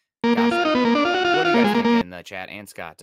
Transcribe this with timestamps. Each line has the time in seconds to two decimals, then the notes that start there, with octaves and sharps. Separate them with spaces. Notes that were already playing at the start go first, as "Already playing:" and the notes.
0.24 A#3
0.38 A#3
0.51 F4
0.65 D#4
0.75 B3
0.85 A#3
0.95 D4
1.05 F4
1.14 F#4
1.25 F4
1.34 F#4
1.45 F4
1.54 A#3
1.64 G#3
1.75 A#3
1.85 A#3